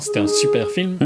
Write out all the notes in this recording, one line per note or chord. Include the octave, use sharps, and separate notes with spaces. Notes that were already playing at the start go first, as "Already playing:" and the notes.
G#4
D#4
G#4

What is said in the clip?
C'était un super film, Mmh.